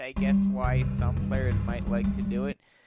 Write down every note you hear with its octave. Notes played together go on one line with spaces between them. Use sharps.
G3
C3
G2
F2
G2
G2
E3
F3
G3
G#3
G3